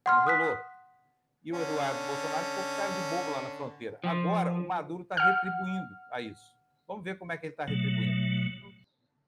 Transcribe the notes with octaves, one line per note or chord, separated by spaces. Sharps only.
F#5 C6 F6
D#6 F#6 B6
D3 C#4
F3
F#5 F6
B2 F#3 A3